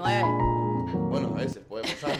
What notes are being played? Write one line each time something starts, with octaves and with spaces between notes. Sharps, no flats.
A#2 G#5
G#3 D4 B5
A#2 A#5
G#3 D4
F2
D#3 F#3 A#3
F2
D#3 F#3 A#3